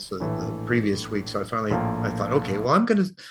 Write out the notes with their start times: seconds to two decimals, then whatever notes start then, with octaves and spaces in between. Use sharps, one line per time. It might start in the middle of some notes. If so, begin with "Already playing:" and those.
0.20 A#1 A2 E3 A3
1.71 A#1 A2 F3 A#3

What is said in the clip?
So the previous week, so I finally I thought, okay, well I'm gonna